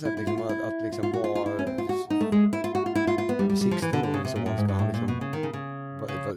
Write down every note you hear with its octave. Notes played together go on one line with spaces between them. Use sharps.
E4
E4
F4
F4
E4
F4
F4
F#4
F4
F4
E4
C#4
C4
F4
F#4
D#4
A3
G#3
E4
F4
F#4
F4
E4
F4
F4
B3
G3
G3
G3
F3
E3
D3
D3
C#3
C3
A#2
A2
G#2
G2
A2
A#2
B2
C#3
D#3
C#3
C#3
C#3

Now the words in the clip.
sätt liksom att, att liksom vara Sixten då, min son, ska han liksom vad, vad,